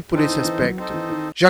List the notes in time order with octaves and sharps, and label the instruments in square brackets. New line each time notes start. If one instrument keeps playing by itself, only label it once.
[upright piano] E3 [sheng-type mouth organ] C4 D#4 A4 C5 D#5
[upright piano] D#3
E3
F#3
[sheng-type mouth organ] C4 D#4 A4 C5 D#5
[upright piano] E3
D#3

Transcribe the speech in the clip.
por esse aspecto. Já